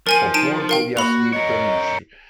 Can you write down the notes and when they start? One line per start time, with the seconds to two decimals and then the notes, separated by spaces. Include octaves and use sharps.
0.07 F3 A#4 G#5 D#7
0.34 D#4 A5 D7 D#7
0.69 A#4 F5 G5
0.97 A#3 F#4 B5 F7
1.33 A#4 C#5 D#5